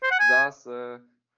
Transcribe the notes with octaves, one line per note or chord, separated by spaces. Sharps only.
C5
F#5
G#5